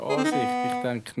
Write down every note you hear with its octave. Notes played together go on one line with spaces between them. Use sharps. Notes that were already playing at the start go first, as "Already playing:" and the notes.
G#4
C4
D#4
B3